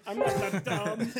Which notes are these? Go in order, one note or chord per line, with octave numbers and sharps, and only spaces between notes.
G4 G#4 C5